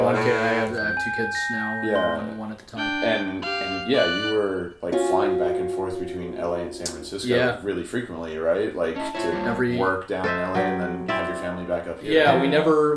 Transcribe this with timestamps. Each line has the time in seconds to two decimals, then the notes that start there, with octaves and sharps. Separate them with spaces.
0.13 A2
0.78 G6
0.97 G#5
1.35 A#6
1.96 C6
2.77 D4 G5
3.42 G4 F5
3.94 D5 F#6
4.92 C#4 F4 F#4
8.96 C#4 E4 D#5 A5
9.15 A3 C4 E4 F4 C#5
9.32 F#3 G3 A#3
10.24 A4 C5 D#5 E5
10.55 F#3 G4
11.08 C4 E4 D5 E5
12.25 E3 F3 A#4